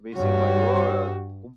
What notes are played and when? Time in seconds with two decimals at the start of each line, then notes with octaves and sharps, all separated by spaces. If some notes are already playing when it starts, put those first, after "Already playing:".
0.17 G2 F#4 G4 C#5